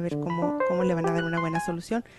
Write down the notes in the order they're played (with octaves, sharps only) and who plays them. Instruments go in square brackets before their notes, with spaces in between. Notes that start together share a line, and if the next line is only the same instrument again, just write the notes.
[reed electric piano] D3
B5
D4
C5
B4
G4
F#6
C6
G#5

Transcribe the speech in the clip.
ver cómo, cómo le van a dar una buena solución.